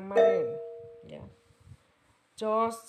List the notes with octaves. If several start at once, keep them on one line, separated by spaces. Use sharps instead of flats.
A#4 E5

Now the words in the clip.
Marin. Ya. Josh